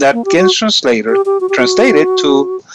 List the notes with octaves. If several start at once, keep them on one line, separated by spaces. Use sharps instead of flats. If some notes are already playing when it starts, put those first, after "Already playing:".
A#3
G4
F#4
G4
G4
F#4
G4
F#4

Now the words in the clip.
that gets translated, translated to